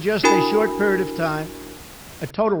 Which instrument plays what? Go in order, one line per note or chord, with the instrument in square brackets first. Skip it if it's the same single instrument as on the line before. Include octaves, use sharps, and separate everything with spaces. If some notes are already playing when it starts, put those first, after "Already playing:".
[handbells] D4 E4 F#4 A#4 G#5 B5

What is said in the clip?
just a short period of time a total